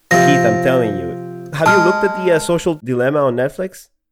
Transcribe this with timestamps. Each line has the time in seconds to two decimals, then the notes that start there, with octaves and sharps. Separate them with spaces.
0.11 C3 F3 A#6
1.66 G#3 A5 F6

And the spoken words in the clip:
Keith, I'm telling you. Have you looked at the uh, Social Dilemma on Netflix?